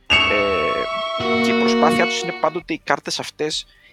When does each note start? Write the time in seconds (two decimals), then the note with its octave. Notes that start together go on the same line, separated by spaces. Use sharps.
0.10 E5 C#6 C#7 E7 F7
1.21 A#3 F#4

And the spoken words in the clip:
Ε, και η προσπάθειά τους είναι πάντοτε οι κάρτες αυτές